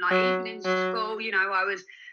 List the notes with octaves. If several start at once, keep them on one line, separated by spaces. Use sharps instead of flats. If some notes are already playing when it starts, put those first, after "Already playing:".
F#3
F#3